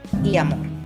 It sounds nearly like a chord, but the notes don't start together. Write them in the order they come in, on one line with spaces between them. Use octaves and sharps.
G3 A#3 C4 D#3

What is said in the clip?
y amor.